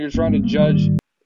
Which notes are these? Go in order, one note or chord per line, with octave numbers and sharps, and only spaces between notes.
G#1 G2 A#3 C#4
G#3 B3
G3 A#3
D#3 G3
G#2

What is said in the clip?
you're trying to judge